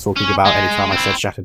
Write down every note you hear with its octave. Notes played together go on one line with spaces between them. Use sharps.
C#4
G#3
C4 E4